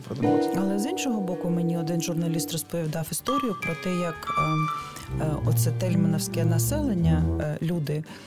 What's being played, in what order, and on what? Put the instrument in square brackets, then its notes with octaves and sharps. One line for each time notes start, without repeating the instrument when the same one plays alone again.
[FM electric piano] D4 E4 A#4 B4 F#5
[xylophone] D6
[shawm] G#4 [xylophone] D7
[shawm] D6 [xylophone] E6
[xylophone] E6
[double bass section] C2
A#2
G3
A#2
C#2
E2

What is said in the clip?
про Донбас. Але з іншого боку, мені один журналіст розповідав історію про те, як е, оце тельмановське населення, люди,